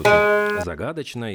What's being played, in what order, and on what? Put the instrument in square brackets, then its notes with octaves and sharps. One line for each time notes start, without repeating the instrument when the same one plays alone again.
[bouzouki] G#3